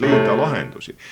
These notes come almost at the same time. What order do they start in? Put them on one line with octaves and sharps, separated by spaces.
A2 C3 A3